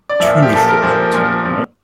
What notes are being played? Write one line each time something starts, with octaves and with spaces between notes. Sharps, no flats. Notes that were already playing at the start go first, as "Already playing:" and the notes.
D5
A#2 F3 E5
G4
A#2 F3 A4
A#4
A#2 F3 C5
A#2 F3
C3 F3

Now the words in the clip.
two descriptions, right?